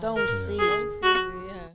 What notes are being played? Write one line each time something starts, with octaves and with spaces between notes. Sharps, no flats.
A#4
G#4
F#4